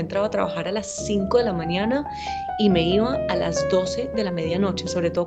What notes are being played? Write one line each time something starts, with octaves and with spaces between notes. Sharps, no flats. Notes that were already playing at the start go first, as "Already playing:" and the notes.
Already playing: G2 E3
B4
D5
D5
D2 C#3 F3 D#5
E5
F#5
G5
A5
G#5
G5
F#5
D2 C3 F3 F5
E5
D#5
D5
C#5
C#5
C5
F2 D3 F#3 B4
B4
C5